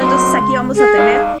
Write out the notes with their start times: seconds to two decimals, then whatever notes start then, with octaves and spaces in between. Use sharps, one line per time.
0.01 F#3 C4 D#4 C6
0.39 C#2
0.76 G#4
0.98 D#4 D5 F5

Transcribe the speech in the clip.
Entonces aquí vamos a tener